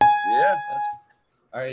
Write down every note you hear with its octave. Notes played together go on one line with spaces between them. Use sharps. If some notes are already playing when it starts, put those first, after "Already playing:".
G#5